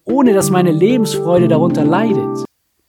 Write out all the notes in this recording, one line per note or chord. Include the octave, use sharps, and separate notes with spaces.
E4
G4
D3 G3
A4
G4
C3 A3 E4
C4
D4
D4
E4
G4